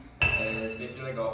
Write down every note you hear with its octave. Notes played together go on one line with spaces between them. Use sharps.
E7